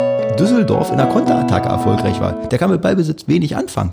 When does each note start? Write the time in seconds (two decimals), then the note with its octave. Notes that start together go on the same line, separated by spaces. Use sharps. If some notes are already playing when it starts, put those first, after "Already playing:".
Already playing: B2 C#5
0.19 A3
0.45 A3
0.73 F#3
0.89 F#4
0.99 B2 E4
1.26 B2 E4
1.53 B2
1.80 A3
2.07 A3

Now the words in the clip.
Düsseldorf in der Konterattacke erfolgreich war. Der kann mit Ballbesitz wenig anfangen.